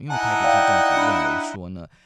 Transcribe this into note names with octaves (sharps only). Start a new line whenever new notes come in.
D#4 E4 F#5 G#5 A5
D5 F5 G5
D4 B5